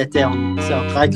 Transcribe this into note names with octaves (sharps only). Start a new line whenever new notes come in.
F#2 B3 C#4 B5
D#3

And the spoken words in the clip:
était en, sur Drag